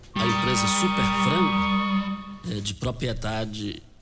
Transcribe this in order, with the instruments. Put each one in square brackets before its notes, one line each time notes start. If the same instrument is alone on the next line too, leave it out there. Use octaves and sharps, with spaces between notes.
[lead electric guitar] G3 [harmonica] A#4 C#6 D#6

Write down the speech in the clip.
a empresa Super Frango, é, de propriedade